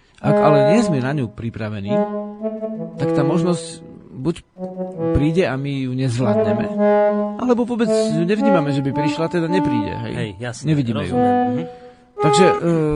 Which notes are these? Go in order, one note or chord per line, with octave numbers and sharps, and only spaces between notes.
G#3
G#3
A3
A3
E3
E3
F#3
F#3
E3
G#3
A3
G#3
G#3
A3
C#4
D4
D4
B3
G#4